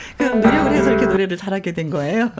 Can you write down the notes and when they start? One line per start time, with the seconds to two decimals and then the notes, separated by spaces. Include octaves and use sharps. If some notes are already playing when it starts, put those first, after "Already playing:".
0.20 B3
0.32 A3
0.44 C#2 G3
0.65 A3
0.76 G3
0.86 A3